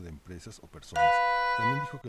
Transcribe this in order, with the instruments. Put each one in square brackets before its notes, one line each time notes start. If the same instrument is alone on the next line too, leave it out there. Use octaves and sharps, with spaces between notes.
[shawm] B4 [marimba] F5